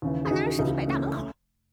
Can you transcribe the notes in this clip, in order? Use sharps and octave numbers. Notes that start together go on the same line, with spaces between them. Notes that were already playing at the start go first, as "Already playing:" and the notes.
D#2 C#3 E3
G#4
D#4 F#4
C#2 C#3 E3 D#4 F#4
A3 C#4
A3 C#4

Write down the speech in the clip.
把男人尸体摆大门口。